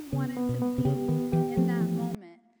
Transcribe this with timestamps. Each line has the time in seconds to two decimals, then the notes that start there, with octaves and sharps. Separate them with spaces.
0.12 C#3 B3
0.37 B3
0.49 B2
0.62 B3
0.78 C3
0.85 C#3 G4
1.08 D#3 B3
1.32 E3 G4
1.56 F3 A3
1.80 E3